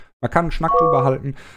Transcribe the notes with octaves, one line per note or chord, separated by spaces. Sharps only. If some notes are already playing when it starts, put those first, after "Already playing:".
B4 F5 C#6 D6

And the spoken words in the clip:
Man kann einen Schnack drüber halten